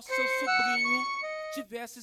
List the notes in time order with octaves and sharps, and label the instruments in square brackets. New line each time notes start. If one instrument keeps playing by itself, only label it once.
[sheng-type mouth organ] C5 [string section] C#7
[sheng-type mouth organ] F#5 E6
C#6
D#5